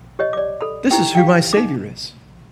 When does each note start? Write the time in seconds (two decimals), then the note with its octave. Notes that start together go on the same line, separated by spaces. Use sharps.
0.19 G4 C#5 D#5
0.33 D5 D6
0.61 A4 B5
0.91 D#4 E4 G4 G5
1.15 G4 F5 G5
1.53 D#4 D6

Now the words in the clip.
This is who my Savior is.